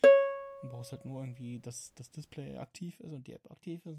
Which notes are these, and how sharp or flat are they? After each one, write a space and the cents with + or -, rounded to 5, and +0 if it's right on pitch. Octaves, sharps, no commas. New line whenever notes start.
C#5 -10